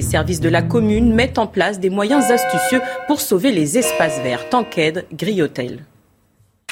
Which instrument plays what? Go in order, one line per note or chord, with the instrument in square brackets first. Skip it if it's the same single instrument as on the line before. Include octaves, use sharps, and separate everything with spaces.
[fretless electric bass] E2 G#2 B2
B2
A#2 E3 G3
G#2
C2 G#3
E2 C3
[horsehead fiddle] C5 F#5
[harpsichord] D#3 F4 B5